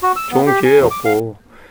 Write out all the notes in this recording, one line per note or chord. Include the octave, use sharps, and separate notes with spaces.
F#4
E6
B3
G4
G#5
E2
D6
F5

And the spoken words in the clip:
좋은 기회였고,